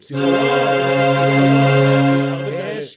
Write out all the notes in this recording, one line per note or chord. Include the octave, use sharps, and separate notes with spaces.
C#3 C5 F5